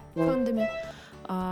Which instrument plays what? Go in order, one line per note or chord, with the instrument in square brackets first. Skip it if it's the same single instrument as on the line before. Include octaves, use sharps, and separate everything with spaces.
[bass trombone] E3 [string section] C5
[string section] E5